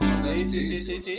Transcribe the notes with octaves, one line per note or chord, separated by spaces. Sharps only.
G#1 G3 D4 A5 G#6